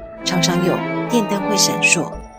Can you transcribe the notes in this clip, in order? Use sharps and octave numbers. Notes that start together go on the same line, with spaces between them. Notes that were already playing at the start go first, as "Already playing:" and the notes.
E3 A3 C4 E4
F4
C#3 E3 A3 E4
D#4
E3 G#3 B3 D4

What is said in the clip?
常常有电灯会闪烁，